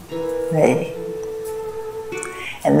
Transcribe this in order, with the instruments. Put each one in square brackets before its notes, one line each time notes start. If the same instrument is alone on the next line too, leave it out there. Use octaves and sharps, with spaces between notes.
[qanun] E3 A#5 [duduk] A#4
[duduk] A4
[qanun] F#4 D5